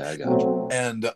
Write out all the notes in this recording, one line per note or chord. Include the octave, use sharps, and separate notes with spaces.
B2 F#3 A3 C4